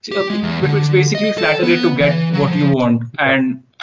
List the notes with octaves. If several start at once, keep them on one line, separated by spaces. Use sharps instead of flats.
G4
G#3
E2
D3
D#5
A4
B3
E3
F#3
F3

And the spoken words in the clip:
Uh, it's basically flattery to get what you want and